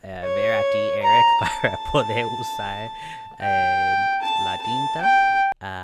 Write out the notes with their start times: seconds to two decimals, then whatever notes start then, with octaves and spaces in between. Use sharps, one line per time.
0.23 C#5
1.03 A#5
1.43 A5
3.42 G5
4.22 A5
4.62 A5
5.01 G5